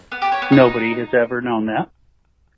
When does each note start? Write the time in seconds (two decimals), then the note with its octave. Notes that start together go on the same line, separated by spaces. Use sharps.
0.12 B3
0.22 G4
0.32 C#5
0.42 B3
0.52 D#4